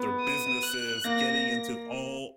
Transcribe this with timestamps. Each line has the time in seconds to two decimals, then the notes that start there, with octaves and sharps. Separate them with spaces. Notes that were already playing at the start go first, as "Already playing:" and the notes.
Already playing: B3
0.21 D#6
0.63 F#6
1.04 A#3 A#6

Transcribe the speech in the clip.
their business is, getting into all